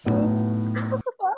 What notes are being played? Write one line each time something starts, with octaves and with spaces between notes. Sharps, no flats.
A2 F#3 B3 D#4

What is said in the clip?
sih.